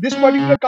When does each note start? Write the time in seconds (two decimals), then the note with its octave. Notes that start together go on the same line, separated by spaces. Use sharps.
0.12 C#4
0.38 C#3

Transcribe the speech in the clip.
this particular Yeah.